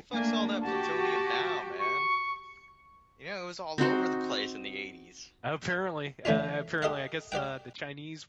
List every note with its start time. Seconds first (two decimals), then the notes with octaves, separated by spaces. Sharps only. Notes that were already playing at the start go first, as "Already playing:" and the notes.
0.13 A3 A#3 D4 G#5
0.61 F#4 G4 A5
1.79 C#6
3.78 C4 D#4 F#4 C5
6.25 E3 A3 C#4 D4 F4
6.82 G4 A4 D#5 F5 F#5
7.32 G4 D5 F#5 G5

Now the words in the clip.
fuck's all that plutonium now, man? You know, it was all over the place in the 80s. Apparently, uh, apparently, I guess uh, the Chinese